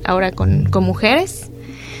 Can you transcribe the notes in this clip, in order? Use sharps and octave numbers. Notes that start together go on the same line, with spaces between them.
F#2
D3
G2